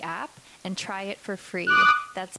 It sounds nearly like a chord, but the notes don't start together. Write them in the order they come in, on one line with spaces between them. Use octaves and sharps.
F#6 D6 D#6